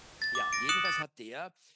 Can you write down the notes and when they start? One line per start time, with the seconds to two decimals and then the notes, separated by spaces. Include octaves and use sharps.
0.22 A6
0.35 D6
0.53 A#6 D7
0.69 D#6 F#6 C#7 E7 F#7
0.85 A6